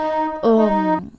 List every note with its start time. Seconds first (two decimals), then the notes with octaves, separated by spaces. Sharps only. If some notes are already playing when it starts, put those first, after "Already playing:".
Already playing: D#4
0.58 D#4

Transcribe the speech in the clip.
o,